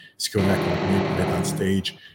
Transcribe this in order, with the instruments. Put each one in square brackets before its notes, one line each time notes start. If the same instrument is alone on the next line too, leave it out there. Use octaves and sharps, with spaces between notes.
[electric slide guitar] D#3 F#3 G3 D4 F4